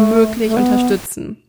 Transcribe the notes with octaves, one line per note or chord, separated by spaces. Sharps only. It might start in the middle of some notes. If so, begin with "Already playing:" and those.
Already playing: A3
A3
B3